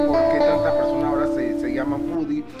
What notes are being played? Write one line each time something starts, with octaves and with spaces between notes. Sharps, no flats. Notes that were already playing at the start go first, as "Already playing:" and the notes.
Already playing: D4
E4
D4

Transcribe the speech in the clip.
¿Por qué tantas personas ahora se, se llaman foodie?